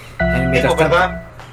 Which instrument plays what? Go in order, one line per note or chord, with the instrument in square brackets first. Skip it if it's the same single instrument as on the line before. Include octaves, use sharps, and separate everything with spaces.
[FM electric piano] C2 F3 E5 F#5 F#6 B6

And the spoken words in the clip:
Sí, mientras pues, tanto.